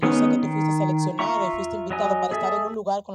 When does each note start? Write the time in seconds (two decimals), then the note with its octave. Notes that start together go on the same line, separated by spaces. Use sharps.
0.03 D#3 G#3 B3 C#4 D#4
0.43 D#3
1.19 F4 E5 A#5 C#6
1.91 F#3 D#5 G#5
2.31 G#4 A4 E5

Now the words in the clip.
Yo sé que tú fuiste seleccionado y fuiste invitado para estar en un lugar con